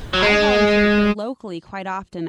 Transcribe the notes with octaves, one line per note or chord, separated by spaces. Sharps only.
F#3
G#3